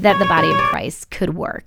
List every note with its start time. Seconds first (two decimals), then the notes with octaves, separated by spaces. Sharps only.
0.10 C#5
0.23 C#5
0.37 C#5
0.51 C#5
0.59 D5